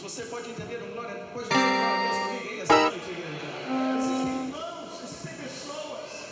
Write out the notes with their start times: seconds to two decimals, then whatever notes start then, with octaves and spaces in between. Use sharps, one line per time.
1.51 G3 C4 A#5 D6 C7
2.70 D#4 G4 A#4 G#5 A#5 B5 E6
3.67 C4